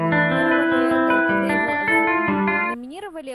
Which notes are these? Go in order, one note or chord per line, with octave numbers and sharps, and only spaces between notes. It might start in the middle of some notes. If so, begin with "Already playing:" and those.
Already playing: E3 E4
D4
C4
B4
C4
C4
B4
G3
D4
D4
E4 A4
F4
G3 D4
F4